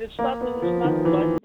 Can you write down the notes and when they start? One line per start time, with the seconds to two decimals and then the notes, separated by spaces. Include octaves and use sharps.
0.19 A#3
0.41 B3
0.62 F3
0.84 D#3
1.05 E3